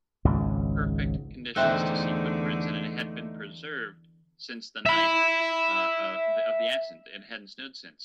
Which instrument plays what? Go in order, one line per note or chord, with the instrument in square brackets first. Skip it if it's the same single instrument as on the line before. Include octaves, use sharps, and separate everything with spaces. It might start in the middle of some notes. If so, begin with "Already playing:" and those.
[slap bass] G#1 C#2 G#2 C#3
[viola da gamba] E2 D3 [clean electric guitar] A3 D#4 C5 [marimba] E5 G5 F#6
[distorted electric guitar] E5 B5